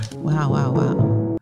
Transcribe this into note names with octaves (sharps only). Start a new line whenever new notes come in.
C#3
E3
F#3
A3
A2 F#3 B3
A3 C#4
E3 A3 C#4
F#3 B3
A2 B3 E4